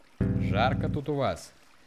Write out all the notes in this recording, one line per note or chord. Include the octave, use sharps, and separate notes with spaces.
A#1 G2 C3